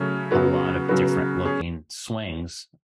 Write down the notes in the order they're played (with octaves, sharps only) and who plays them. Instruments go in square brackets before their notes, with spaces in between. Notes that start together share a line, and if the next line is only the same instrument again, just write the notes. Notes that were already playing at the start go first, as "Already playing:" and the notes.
Already playing: [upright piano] C#3 F#3 A3 C#4
C#3 F#3 B3 F#4
C#3 F#3 B3 F#4
C#4 G#4